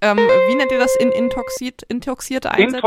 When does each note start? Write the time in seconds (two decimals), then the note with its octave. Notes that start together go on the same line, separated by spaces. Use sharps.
0.18 A#4
0.29 C5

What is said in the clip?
ähm, wie nennt ihr das, in intoxiert, intoxierte Einsätze?